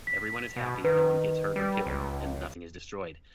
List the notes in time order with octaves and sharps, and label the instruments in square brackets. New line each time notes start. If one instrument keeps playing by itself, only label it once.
[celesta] B6
[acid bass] B2
[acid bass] D#3 [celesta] B4
[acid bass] G3
C#2